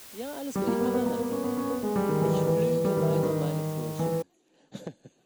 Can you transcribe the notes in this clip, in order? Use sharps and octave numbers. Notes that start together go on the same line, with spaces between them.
G3
A#3
B3
B3
A#3
B3
C#4
B3
C#4
B3
G#3
G3
D#3
E3
G3
E3
G3
D#3
E3
D#3
E3